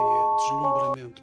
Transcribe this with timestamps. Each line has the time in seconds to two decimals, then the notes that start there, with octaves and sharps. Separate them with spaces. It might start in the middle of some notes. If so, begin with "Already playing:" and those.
Already playing: G#4 D#5 A5 C#6
0.63 C#5 G#5 C#6